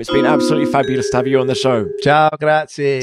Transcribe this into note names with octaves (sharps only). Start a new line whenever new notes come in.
B3 C4 D#4 F4 C5
G4 G#4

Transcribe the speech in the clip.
It's been absolutely fabulous to have you on the show. Ciao, grazie.